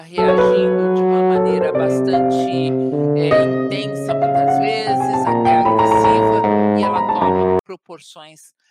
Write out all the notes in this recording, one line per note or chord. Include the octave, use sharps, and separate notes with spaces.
F#3 A4
C#5
B4
F#3
A4
A#4
C5
C3 D5
F5
C3
D3
C3 D#5
C#3
E5
F5
F5
F#5
C3 G5
G#5
A5
A#2 A#5
G5
A2 B5
A#5
A#5
A#5
G#2
B5
A#5
A5
F#2 A#5